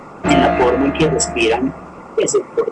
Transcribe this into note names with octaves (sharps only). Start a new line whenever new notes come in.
D1 A#1 D4 F5